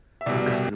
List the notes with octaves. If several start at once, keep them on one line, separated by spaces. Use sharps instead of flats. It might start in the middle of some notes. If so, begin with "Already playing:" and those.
E5
C2 B2 G3 D5